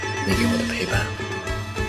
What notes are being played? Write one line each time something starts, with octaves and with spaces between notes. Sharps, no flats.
C#4
B4
F4
A#3